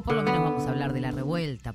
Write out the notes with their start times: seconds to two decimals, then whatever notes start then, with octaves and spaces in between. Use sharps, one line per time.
0.10 D3
0.27 B3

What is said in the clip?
por lo menos vamos a hablar de la revuelta,